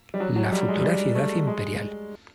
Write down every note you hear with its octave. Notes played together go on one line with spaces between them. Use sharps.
G3
F#3
F#3
G3
G#3
G3
A3
G#3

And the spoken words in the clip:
la futura ciudad imperial.